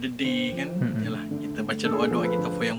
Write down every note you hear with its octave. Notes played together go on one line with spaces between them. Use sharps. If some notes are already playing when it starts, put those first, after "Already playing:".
D3 C5
F3
A3
D3
D3
A3
D3 A4
G#4
A4
F3
B4
D3